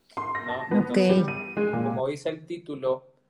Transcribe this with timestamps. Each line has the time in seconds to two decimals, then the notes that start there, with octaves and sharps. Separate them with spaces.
0.17 C6
0.35 A#6
0.49 A5
0.71 B3
1.09 G3
1.28 D#7
1.57 G#3
1.73 A#2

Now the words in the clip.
¿no? Entonces, como dice el título,